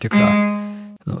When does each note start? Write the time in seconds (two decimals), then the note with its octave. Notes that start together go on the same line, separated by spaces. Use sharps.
0.12 G#3